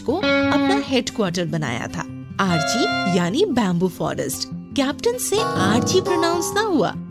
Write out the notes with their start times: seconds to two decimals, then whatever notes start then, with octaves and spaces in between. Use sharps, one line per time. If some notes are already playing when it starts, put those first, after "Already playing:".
0.23 C#4
2.50 C#5 E5 F5
2.85 C4
5.38 D#3 E3 F#4
5.55 A1 G2 F#5
6.06 C#4 G4 A#5 C#6